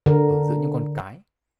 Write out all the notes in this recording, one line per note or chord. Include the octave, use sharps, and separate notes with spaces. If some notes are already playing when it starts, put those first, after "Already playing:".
D3 A#4